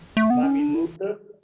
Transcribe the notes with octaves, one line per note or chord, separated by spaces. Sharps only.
A3
B3
C#4
D4
E4